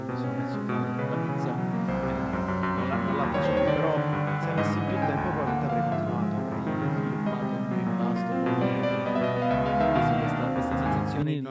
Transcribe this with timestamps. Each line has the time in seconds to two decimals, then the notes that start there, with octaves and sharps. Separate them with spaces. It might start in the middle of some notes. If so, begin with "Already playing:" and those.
Already playing: C3
0.09 B2
0.24 C#4
0.38 C#4
0.54 G#3
0.69 B2
0.84 B2
0.98 C#3 B4
1.13 E3
1.29 C#3
1.43 B2
1.58 F#3
1.73 A#3
1.88 C2 C5
2.03 C3
2.18 C2
2.33 F#2
2.48 F#2
2.63 F#2
2.78 G3
2.93 A#2
3.08 G3
3.23 D#2
3.34 D#2 C#5
3.45 C5
3.53 D#3 C#5
3.67 D3 D5
3.83 D3
3.97 D3
4.13 G2
4.27 G2
4.43 E3
4.57 G#2 D#5
4.73 E3
4.87 C#4
4.97 G#5
5.02 D3 G5
5.17 D2
5.32 D3
5.47 A#3 F#5
5.62 F3
5.70 F5
5.77 F3
5.92 G#2 E5
6.07 G#3
6.22 G#3
6.37 C3
6.52 F2
6.67 D#3
6.81 C#3
6.97 G#3
7.12 G#3
7.26 G3 D#5
7.42 C3
7.56 G3
7.71 F#3
7.86 A#2
8.01 A#3
8.16 F4
8.32 C4
8.46 B2
8.61 G3 D5
8.76 G3
8.83 D5
8.91 G3
9.06 B3 D#5
9.15 E5
9.21 B2 D#5
9.36 B3
9.42 F5
9.50 C#2 E5
9.66 G#3 F5
9.80 D#3 E5
9.95 B2 F5
10.11 A#3
10.26 D4
10.40 C4
10.55 D#2
10.71 D#2
10.86 G#2 G#5